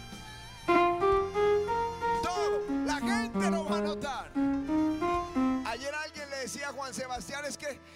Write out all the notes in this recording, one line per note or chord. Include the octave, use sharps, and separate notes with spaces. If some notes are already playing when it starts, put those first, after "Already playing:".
F4
G4
G#4
A#4
A#4
G#4
C#4
A#3
G3
G#3
C#4
D#4
F4
C4